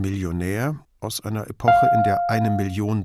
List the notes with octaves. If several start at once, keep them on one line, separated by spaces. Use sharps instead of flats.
F5